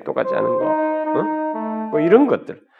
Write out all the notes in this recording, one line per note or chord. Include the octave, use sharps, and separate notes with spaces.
C5
D#4
D#4
A3
E5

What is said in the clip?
똑같이 하는 거, 어? 뭐 이런 것들.